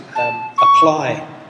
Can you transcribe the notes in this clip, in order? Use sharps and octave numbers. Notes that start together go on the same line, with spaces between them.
A5
C#6